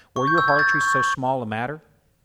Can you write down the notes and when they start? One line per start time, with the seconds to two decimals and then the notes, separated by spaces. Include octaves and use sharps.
0.16 C#6
0.27 G6
0.38 E6 G6
0.48 G#6
0.59 G6 A6
0.81 C#6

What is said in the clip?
Were your harlotries so small a matter?